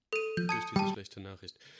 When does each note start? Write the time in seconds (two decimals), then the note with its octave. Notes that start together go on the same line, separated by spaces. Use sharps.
0.13 A4 D#7
0.37 F3 G6
0.49 A5 D#6 G#6 C#7
0.76 G3 G5 A5